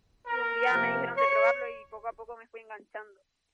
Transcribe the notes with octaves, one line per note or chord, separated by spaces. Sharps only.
A#4
C3 F3 A#3
C#5